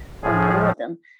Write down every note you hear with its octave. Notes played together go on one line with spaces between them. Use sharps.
A2 F3 G#4